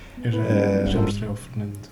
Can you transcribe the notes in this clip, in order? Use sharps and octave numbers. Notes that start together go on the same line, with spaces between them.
B3
B3 E4 B4
G3 A#3 C#4 D#4
F#3 F#5
G#3 B3
D4 F4 A4 A#4 C5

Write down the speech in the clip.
eu já, Eh, já mostrei ao Fernando.